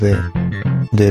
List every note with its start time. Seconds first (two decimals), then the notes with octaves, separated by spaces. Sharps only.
0.12 F2
0.35 F1 F2 F3
0.51 G2
0.65 C3 F3 F#3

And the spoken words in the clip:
de, de